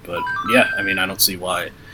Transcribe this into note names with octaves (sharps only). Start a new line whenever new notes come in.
B5
G6
D6
E6
G6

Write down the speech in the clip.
But yeah, I mean, I don't see why